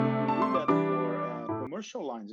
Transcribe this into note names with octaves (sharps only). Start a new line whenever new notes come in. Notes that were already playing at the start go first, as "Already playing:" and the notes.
Already playing: C3 A3 D4
A5
C6
D6
E3 G3 D4 D6
A2 A3 E4